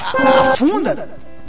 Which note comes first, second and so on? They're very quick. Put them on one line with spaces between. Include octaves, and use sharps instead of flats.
C5 C#4 C4